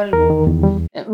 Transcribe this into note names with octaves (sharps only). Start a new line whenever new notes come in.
E2 A#4
D#3
E2
G3